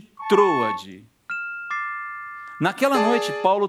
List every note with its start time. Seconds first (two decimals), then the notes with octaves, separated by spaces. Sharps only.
0.20 A5 C#6
1.30 F6 E7
1.70 D6 A6 C7
2.95 G#4 D5 A5 A6